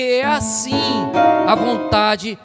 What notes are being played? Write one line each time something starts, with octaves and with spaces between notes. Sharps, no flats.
A3
C#4 E4 F#4 G#4 A4
D#4 E4 F#4 D5 D#5 F5
D#4 E4 C5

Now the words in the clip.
é assim a vontade